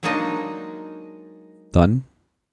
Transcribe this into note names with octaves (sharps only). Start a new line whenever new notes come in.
F#3 G#3 A#3 D4 D#4 D#5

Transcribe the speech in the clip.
Dann